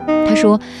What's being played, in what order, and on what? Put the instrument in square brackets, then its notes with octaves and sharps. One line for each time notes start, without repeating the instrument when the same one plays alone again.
[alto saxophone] D#4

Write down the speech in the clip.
他说